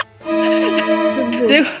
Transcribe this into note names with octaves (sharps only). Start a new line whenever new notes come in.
A3 E4 D#5